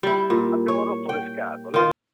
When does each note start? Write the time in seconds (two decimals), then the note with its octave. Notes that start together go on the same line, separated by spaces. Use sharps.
0.03 G3 E4
0.30 A#2
0.68 C#5
1.09 G5
1.74 D#3 F4